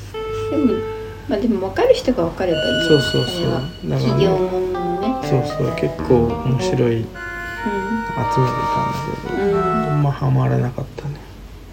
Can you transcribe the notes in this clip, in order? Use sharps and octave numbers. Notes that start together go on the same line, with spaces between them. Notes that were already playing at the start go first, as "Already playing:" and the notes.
A4
D#5 F#6 F7
E4
F#3
G4
C4
D3
D#5
E3
D#2
A#3
F#3
F4 F#6
A#4
D#4 D5
F#5 B5
F#4 A4 E5 E6